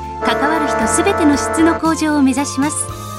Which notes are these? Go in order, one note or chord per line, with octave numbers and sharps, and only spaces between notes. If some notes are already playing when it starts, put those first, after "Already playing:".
A3 A#3 D4 E4 A4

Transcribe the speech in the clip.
関わる人すべての質の向上を目指します。